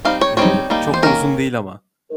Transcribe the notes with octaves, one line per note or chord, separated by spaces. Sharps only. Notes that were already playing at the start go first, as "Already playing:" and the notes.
G3 C4 D#4 F5
C#5
G3 C4 D#4 C#5
G3 A#3 D#4
C5
D#3 A#3 C#4 A#4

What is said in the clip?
Ee, çok da uzun değil ama.